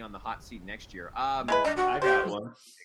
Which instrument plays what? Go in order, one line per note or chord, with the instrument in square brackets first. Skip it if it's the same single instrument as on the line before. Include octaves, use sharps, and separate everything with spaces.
[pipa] G#3 E4 B4
[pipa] D4 [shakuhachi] D#5
[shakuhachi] F#4
[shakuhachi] G4 [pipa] C5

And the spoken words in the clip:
on the hot seat next year. Um, mm-hmm. I got one